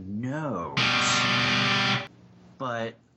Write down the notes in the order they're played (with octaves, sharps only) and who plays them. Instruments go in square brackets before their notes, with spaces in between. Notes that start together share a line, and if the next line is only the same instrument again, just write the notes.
[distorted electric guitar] B2 G3